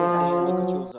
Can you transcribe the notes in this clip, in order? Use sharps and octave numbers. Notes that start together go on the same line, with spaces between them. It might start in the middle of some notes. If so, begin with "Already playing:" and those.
Already playing: F3
F#3